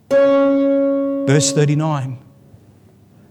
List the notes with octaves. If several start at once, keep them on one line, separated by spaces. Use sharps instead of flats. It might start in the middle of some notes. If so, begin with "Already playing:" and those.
C#4 C#5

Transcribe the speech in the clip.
Verse 39.